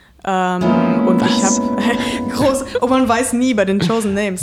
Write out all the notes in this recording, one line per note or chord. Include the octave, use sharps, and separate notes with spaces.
G#3 A#3 B3 C#4 E4 F4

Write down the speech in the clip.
Ähm, und Was? ich habe groß, oh man weiß nie bei den Chosen Names.